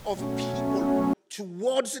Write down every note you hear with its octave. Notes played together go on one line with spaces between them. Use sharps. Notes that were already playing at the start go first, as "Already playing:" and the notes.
B2 F#3 A3 C#4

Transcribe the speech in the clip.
of people towards